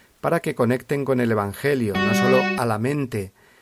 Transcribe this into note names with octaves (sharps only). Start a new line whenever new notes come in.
G3 F#4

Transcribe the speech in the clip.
para que conecten con el Evangelio, no sólo a la mente,